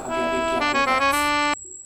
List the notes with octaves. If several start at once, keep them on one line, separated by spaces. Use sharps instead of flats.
E4
D4
C#4
C4
C#4
D4